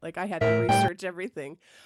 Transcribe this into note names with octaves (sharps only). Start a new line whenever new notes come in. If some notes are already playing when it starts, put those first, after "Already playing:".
A2 A#4 E5
A2 G3 G5